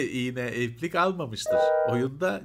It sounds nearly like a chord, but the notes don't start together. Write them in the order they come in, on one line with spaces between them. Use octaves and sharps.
D#5 B4 G5 A#4